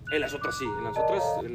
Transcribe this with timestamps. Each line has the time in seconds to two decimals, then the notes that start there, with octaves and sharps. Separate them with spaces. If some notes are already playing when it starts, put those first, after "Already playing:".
0.07 F#6 F7
0.41 D6 F#6
0.65 G#4 A#5
0.96 A#4 D5 D#5 A5
1.17 A4 C#5 D#5 F5 A#5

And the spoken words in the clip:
en las otras sí, en las otras, en